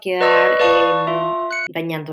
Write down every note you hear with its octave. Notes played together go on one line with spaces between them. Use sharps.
B4 D5 D#5 C#6 E6
B4 D5 F5 A5 C#6 D#6
F4 E5
F#6 C#7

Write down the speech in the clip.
quedar eh, dañando